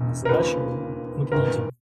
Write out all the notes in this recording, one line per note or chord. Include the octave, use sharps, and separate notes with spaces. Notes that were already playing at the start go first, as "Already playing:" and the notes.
Already playing: E1 E2 C#3
A#4
E1 D#2 C#3 F3 A#3 B4
G#1 G2 E3 A#4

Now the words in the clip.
у нас задача, и мы к ней идем.